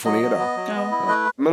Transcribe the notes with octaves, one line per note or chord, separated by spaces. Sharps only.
F#3 D#5
F#3
B3
F#3
B3
E4
A3 B4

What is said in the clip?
få ner den. Ja. Men